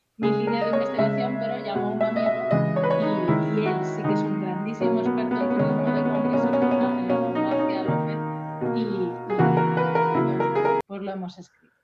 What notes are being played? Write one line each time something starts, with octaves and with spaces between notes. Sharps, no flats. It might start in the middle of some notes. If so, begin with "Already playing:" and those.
C#3 G#3 G#4
A#4
D#5
C#5
C#3 G#3 E5
B2 G#3 F#5
E5
D#5
E5
C#3 E3 G#3 D#5
C#5
B4
C#5
D#4
D#3 G#3 E4
F#4
D#3 G#3 D#4
B2 F#3 A#3 C#4
B3
B3
C#4
B3
D#3 G#3 C#4
B3
C#4
B3
C#4
B3
C#4
B3
B2 F#3 A#3 C#4
B3
C#4
B3
C#4
B3
B2 A#3 C#4
D#4
C#4
D#4
D#3 A#3
B2 A#3
G#4
C#3 E3 A#3 F#4
A#4
B4
A#4
C#3 F#3 A#3 E4
A#4
G#4
A#4